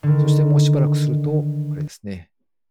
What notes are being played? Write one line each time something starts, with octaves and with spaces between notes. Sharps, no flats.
D3 D#3